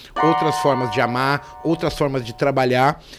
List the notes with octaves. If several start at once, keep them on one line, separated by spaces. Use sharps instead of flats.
D5 F#5 A#5 C6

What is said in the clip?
outras formas de amar, outras formas de trabalhar